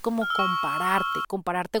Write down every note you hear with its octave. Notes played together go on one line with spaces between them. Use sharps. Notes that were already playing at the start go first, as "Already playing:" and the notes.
F6
E6
C#6